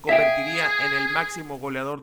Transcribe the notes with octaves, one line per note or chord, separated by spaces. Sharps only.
G#4 E5 F5 G5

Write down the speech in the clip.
convertiría en el máximo goleador